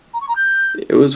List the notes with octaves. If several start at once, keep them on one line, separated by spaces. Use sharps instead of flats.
A#5
C#6
A#5
G6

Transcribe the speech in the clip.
It was